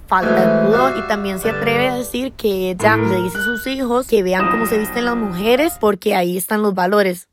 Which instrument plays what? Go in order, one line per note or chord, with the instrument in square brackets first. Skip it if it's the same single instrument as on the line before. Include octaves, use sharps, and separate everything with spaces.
[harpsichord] E3 F#3 G#3 A3 C4 C#4
G3 F#4 E5 F5
G2 D3 A5
[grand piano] A2
A#4
F#6
[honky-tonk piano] B1 F3 G3 [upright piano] D#6 A#6 E7
[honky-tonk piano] F5